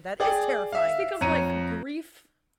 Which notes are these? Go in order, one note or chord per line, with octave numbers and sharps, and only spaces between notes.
G#4 D5 G5
E5 F5
F2 C#5 A#5 C#7 D#7